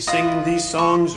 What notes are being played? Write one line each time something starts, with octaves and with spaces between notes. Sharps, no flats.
F4 B4 D#5 D#6
C#6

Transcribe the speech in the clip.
sing these songs